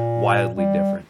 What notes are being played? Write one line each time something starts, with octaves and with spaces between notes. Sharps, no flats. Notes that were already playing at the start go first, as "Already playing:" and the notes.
Already playing: A#2
G3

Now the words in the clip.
wildly different.